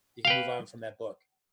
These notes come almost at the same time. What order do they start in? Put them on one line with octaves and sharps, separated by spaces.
F5 G5 B4